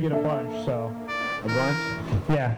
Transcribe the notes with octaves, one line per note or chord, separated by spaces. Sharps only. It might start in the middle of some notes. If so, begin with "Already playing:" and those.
A#3 D4 A4 E5
D5
E3 A#4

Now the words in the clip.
to get a bunch, so. A bunch? Yeah,